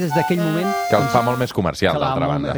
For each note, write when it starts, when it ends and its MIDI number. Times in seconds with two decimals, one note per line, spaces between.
0.11 0.29 78
0.11 0.27 81
0.37 0.60 56
0.37 0.60 75
0.61 0.82 67
0.61 1.24 77
0.94 1.38 58